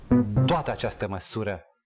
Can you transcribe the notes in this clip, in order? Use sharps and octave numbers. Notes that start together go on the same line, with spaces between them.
G#2 B2 B3
C3 C4